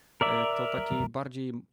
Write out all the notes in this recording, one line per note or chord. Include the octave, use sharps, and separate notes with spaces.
A#4 D5 E5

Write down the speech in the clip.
y, to takiej bardziej